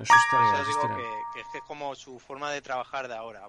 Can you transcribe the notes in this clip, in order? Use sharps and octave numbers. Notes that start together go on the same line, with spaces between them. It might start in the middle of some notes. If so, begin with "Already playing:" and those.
A#5 D6 G#6